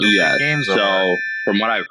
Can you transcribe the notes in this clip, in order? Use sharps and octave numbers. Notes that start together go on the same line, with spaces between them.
G6 A6 D7 D#7